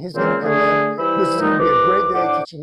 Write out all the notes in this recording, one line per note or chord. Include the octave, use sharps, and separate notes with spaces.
A#2 C#3 E3 G#3 A#3 C4
D3 A3 G#4
E3 G3 E4 C5 B5 E6
A#2 D#3 F3 G#3 B3 D#4
C2 B4 D6
A2 D4 C5 F#5 D6